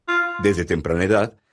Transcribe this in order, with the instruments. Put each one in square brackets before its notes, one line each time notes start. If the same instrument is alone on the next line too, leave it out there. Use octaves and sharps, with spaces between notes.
[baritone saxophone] F4